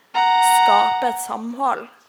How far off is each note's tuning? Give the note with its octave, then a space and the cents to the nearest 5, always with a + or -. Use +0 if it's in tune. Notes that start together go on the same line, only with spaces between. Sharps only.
F#5 +0 A#5 +0